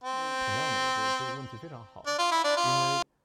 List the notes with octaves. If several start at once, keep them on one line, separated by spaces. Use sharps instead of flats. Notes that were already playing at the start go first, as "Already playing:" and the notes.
C4
D4
F4
E4
D4
F4